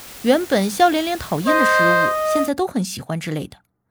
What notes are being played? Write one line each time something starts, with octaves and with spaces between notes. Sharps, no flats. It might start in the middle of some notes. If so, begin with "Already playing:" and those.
C5 D#5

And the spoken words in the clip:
原本肖连连讨厌的食物，现在都很喜欢之类的；